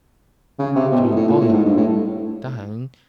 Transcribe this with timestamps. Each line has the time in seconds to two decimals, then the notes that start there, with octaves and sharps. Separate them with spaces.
0.59 C#3
0.76 C3
0.92 B2
1.04 A2
1.16 A2
1.28 A#2
1.41 A2
1.53 G#2
1.65 G2
1.77 A2